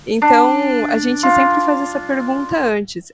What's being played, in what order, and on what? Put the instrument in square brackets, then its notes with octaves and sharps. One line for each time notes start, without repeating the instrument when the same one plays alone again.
[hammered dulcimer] D4
F4